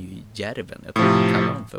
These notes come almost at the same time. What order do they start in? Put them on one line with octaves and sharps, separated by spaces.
A2 F3 C3